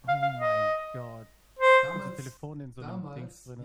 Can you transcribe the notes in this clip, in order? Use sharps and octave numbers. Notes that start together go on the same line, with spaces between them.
F5
F5
D#5
C5